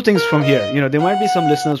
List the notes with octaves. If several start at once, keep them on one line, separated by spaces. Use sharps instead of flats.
A#4
D#5
F#5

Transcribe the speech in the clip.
things from here. You know, there might be some listeners